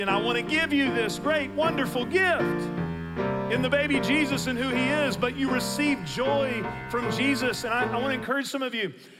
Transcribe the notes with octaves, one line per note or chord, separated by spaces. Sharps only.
D3 F3 A#3 F4
G2
D3 F3 A#3 F4
G2
D3 F3 A#3 F4
G2
D3 F3 A#3 F4
E2
C3 G3 A#3
E2
C3 G3 A#3
E2
C3 G3 A#3
E2
C3 G3 A#3
C2
A#2 A3
C2
A#2 A3
C2
A#2 A3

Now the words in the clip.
And I want to give you this great wonderful gift in the baby Jesus and who he is but you receive joy from Jesus. And I, I want to encourage some of you